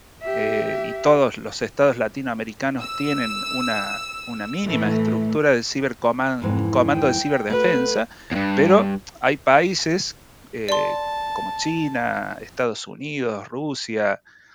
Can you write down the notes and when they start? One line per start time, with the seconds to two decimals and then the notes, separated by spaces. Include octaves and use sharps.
0.22 G4 E5
2.82 E6
4.65 A2 E3 A3
6.42 F2 G#2 E3
6.93 G5
7.50 A3 F#4 B4
8.32 E2 G2
10.69 D5 A5 C6